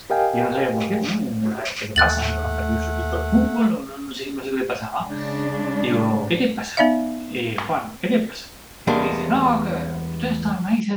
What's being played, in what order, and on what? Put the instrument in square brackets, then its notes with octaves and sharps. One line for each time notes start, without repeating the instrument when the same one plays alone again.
[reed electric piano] G4 A#4 D#5 F5 G5 G#5
[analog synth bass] D#2 [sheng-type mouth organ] A3 F#5 [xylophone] F#6 A6 F#7
[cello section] C#3 G#3 D4
[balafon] B3 D#4 D5 E5 F5
[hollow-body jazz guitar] E2 G3 G#3 A#3 B3 D4